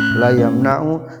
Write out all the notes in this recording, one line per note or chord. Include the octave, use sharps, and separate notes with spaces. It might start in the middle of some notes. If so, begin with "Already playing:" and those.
Already playing: A2 A3 C#4 F#6
A2
A3 C#4